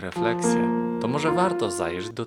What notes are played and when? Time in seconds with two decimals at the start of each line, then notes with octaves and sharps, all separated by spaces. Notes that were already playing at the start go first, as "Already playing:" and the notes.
0.16 F3
0.44 A#3
1.28 F4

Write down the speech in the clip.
refleksję, to może warto zajrzeć do